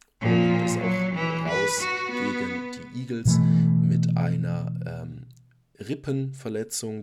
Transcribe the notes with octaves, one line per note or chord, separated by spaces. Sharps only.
A#2 F3
F#3
E3
B4
F#4
B3
B2 E3 A3